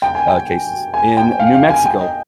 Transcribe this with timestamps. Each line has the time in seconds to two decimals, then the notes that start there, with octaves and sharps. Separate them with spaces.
0.02 G5
0.15 G#5
0.28 G5
0.94 G#5
1.17 G5
1.39 F5
1.55 F5
1.70 G#5
1.85 G5
2.01 D#5